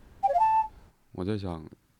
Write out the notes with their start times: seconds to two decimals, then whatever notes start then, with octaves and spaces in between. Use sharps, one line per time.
0.23 G5
0.28 C#5
0.34 F5
0.39 A5